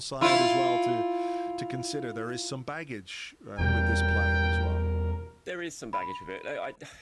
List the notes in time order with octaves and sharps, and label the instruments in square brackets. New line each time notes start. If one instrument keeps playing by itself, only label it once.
[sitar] E4 F4
[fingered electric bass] E2 B2 G3 [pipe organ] A#4 [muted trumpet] G5
[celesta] B5